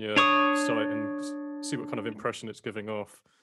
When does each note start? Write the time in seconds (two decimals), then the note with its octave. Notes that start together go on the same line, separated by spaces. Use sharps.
0.16 D4 C#5 C#6 D#6